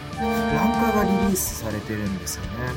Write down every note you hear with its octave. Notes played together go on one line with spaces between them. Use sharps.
A3 A#3 G5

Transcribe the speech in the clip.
ランカーがリリースされてるんですよね。